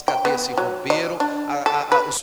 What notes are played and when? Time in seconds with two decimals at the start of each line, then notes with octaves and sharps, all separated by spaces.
0.08 G5
0.25 B3
0.58 F#3
0.90 D#5
1.20 D4
1.66 A4
1.92 B4